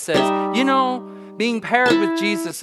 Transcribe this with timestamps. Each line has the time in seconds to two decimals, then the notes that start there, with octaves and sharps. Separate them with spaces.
0.14 G3 D#4 E5
1.86 E4 E5 A5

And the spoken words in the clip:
says, you know, being paired with Jesus